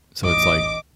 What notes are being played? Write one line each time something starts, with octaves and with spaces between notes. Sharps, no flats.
A1 E2 D#5 D6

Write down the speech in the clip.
So it's like,